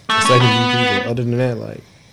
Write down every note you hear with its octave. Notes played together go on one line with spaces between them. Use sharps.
A3
C#4
B3